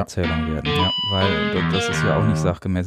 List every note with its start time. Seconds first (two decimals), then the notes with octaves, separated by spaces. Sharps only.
0.25 A#3
0.66 D3
0.79 B5
1.21 G#3
1.56 E2
1.73 A#3
1.91 D#2